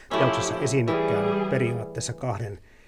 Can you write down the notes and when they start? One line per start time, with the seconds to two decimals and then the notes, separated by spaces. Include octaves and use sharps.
0.11 F3 A3 C#4 E4 G4
0.88 E3 G3 G#4